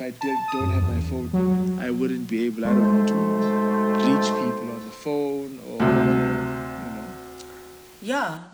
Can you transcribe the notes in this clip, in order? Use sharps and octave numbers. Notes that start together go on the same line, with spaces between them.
A5
D#6
F#2
E2
F#3
B1 G#3 A3 C5
D2 C3